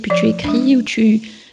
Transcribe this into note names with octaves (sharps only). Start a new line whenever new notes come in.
F3 D5
G#3 D4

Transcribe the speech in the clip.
puis tu écris, ou tu